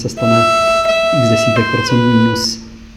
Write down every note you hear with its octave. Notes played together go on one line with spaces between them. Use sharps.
E5
E5
C5
B4